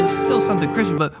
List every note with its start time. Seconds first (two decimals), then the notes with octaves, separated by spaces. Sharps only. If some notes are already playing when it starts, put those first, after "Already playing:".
Already playing: G2 F3 G4
0.08 D3
0.24 A#3
0.41 G2
0.57 F3
0.75 D3